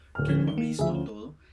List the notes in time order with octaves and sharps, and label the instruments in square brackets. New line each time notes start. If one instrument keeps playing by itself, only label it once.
[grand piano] D1 F6
[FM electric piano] D3 F3 C#4
[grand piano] D#3 G7
[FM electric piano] A#3
[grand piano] D2 F3 [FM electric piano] G#4 E5
[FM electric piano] C#4